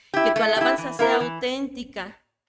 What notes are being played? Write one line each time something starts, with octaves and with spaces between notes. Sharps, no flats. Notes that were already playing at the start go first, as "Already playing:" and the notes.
E4 G4
A3
E4 G4
E3
A#3 E4 A#4
E3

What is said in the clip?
que tu alabanza sea auténtica,